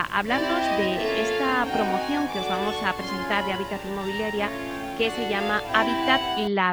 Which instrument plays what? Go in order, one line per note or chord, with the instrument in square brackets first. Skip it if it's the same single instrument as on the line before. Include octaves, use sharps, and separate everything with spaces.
[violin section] C4 E4 G4 D5
D#5
A#3 C#4 F4 A4 E5
F5
C4 D#4 F#4 G5
G#5
D4 F#4 A4 D6
C#6
C#4 F4 G#4 C6
B5
D4 G4 A#5
A#5
A3 C#4 F4
G5
D4 F#4 A4 F#5
F5
C4 E4 G4 G5
F#5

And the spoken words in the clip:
hablarnos de esta promoción que os vamos a presentar de Hábitat Inmobiliaria que se llama Hábitat La